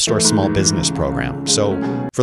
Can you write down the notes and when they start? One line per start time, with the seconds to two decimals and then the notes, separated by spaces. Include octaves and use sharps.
0.07 E3 A3
0.25 G#2
0.43 E3
0.59 E3
0.77 C#2
0.95 C#2
1.12 C#2
1.30 C#2
1.48 C#2 G#3
1.60 A3
1.65 F#3
1.71 C#4
1.82 B2 G#4